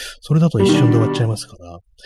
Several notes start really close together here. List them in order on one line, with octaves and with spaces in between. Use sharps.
G3 B2 D#3 D4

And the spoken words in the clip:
それだと一瞬で終わっちゃいますから、